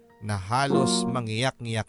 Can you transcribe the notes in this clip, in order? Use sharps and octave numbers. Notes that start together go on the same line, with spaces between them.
F#3 A#3 F4